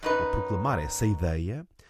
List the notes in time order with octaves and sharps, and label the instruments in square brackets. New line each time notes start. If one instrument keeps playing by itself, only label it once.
[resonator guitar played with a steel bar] F#2 D#4 B4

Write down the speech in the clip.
ou proclamar essa ideia,